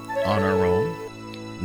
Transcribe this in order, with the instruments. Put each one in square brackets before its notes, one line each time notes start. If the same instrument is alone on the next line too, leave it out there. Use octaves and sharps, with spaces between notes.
[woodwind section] A5
C#5
E5
C#5
A4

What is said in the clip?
on our own.